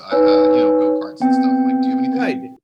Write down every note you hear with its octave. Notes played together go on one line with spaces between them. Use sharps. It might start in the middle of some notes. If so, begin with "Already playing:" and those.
D#4 B4 C#5 G#5 E6
B3 C4 G5